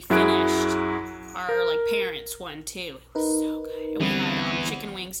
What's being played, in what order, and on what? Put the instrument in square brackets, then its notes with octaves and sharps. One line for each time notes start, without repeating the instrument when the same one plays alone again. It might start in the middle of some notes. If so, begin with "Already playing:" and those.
[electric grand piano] F#2 F#3 E4 G#4 F#6 D7
A#4
[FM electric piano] D#4 A#4 B4
[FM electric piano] D3 G3 C4 [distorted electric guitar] E3 B3